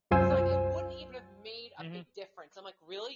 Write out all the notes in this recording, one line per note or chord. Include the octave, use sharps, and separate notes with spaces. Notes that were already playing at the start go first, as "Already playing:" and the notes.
C2 F#2 F4 C5 G#5 E6